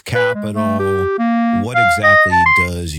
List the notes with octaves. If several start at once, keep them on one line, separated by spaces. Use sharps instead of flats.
B4
G#3
A3
G4
A#3
F5
D#5
A5
C6